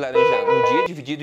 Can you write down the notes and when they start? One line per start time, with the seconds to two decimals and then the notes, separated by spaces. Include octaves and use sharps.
0.15 A#4 B4
0.32 D#5 G5 B5
0.47 A#4 B4
0.63 D#5 G5 B5